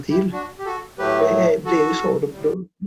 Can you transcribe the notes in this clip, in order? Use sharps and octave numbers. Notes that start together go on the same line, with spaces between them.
E4 G4
D4 F#4
G4
F#4 A4
A2 F#3 A3 G4 B4
F#4 A4
A2 G3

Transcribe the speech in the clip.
till. Det är, blir ju så. Då, då,